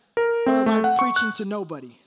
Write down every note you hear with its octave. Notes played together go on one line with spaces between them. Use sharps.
A#4
C4
A3
F#5
C#6
F#6